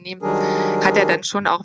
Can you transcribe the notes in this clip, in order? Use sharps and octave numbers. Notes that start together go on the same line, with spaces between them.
D#3 F#3 G3 D4 G#4 A#4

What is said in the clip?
nehmen, hat er dann schon auch